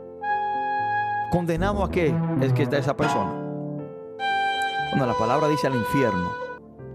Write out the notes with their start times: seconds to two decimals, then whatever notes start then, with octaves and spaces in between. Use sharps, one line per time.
0.23 G#5
1.57 G1
1.73 D2
1.90 E2
2.07 E3
2.22 E3
2.36 C3
2.50 B2
2.73 E3
3.01 D3 F#3 F5 G#5 A#5 B5
4.20 G5
5.04 B4
5.71 B4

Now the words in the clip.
¿Condenado a qué es que está esa persona? Bueno, la palabra dice al infierno.